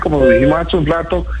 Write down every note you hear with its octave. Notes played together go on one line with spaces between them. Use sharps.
C5